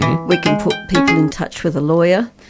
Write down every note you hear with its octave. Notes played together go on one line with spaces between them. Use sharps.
E3
G5
G#3
G5
C#4
G#4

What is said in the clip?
We can put people in touch with a lawyer